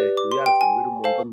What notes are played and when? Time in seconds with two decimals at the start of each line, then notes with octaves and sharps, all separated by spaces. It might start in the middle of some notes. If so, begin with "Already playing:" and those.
Already playing: G4 B4 D5
0.17 D6
0.32 C6
0.46 G5
0.61 G#5
1.04 A4 C5 F5 A5